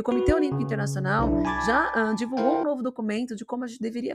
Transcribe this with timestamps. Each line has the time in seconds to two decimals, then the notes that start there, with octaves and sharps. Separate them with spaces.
0.11 F#4 B4
0.52 C#3
1.19 B1 D4 E4
1.45 G#5 A5 B5 D6 G#6 A6
2.37 E4 A#4 C5 F5 G5